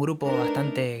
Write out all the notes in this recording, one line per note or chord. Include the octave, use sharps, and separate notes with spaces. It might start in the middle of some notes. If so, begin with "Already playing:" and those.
A3 D4 D#4 A#4 B4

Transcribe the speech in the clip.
grupo bastante